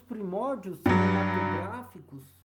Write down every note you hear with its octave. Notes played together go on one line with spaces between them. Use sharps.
G2 F#3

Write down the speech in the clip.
primórdios cinematográficos,